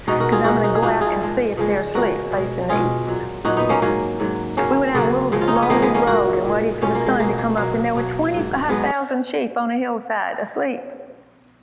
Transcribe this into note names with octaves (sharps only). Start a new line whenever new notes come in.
B2 G#3 D#4 F#4
F#4 A#4
F4 G#4
B2 G#3 F#4 A#4
D#4 F#4
G#4
A#2 F3 G#3 D#4 F#4
F4 G#4
A#2 F3 G#3
C#3 F3 G#3
C#3 F3 G#3 F#4 A#4
B2 G#3
B2 G#3 F4 G#4
A#2 F#3
A#2 F#3 D#4 F#4
B3 D#4
A#3 C#4
G#2 F#3 A#3 C#4
G#2 F#3
C#3 F#3 A#3 C#4
C#3 F#3 A#3
C#3 F3 G#3
F4
D#4
C#4
B3
C#3 F3 G#3 A#3
G#3 B3
A#3 C#4
A#2 G#3 F#4 A#4
A#2 G#3
B2 G#3 C#4 F4
A#3
G#3
B2 G#3 A#3
A#3
B2 F#3 A#3
B2 F#3
G#2 F#3
F#3 G#3 B3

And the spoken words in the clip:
because I'm going to go out and see if they're asleep facing the east. We went out a little lonely road and waited for the sun to come up, and there were 25,000 sheep on a hillside asleep.